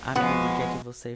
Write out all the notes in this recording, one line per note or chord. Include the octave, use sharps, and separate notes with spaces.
F3 G#3 B3 F#4